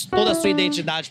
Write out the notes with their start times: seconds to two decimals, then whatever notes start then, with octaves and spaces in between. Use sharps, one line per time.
0.13 F#4
0.28 E4
0.44 D4